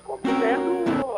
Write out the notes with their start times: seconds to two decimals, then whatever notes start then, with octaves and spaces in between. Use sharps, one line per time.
0.25 C4 C#4 F#4 A#4 C#5
0.86 F2 A#2 D3 C4 E4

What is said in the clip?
como sendo